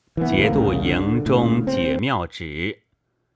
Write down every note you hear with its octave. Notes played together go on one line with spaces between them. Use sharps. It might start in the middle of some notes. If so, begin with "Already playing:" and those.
E3 B3
C#2 A2 C3 A#3
C2 C#3
D3
A2 C#3
C4